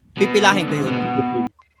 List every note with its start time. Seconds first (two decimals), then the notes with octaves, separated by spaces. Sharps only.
0.17 B2
0.51 D3
0.69 G#2
0.87 B2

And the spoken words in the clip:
Pipilahin ko 'yun.